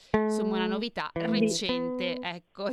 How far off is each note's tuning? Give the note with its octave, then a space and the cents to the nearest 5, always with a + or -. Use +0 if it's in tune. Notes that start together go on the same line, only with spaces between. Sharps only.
A3 -40
E3 +25
B3 +30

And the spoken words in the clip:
insomma una novità recente, ecco.